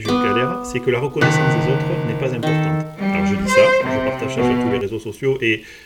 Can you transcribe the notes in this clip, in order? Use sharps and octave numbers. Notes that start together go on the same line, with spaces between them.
B3 D6
F#1 D#3 F#6 B6
D#3 A4
G3
C5
C3
B2